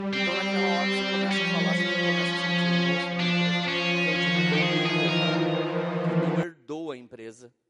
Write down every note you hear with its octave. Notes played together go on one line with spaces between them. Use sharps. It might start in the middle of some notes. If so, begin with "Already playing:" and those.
Already playing: G3
C4
F3 C#4
D4
C#4
D#3 C#4
F4
F#4
G4
E3 G#4
G#4
A#4